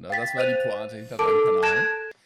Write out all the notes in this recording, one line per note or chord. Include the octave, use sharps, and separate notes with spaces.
F5 G5 A6 B6
C5 F#6 A6 D#7 F7
A4 A#4 A5 D6 D7
A5 F#6 G#6 A#6 D7 E7